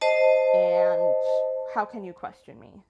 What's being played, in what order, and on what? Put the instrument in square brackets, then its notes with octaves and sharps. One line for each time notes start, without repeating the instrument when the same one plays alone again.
[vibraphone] C5 D#5 A5